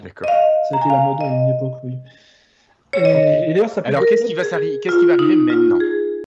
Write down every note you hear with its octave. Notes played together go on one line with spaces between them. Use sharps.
D#5
F5
A#5
G#5
F5
D#5
C#5
D#5
A#4
G#4
F4
D#4
F4
G#4